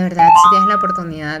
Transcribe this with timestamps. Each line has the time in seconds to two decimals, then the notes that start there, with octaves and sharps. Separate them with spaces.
0.19 G#5
0.27 A5
0.35 C6
0.44 D#6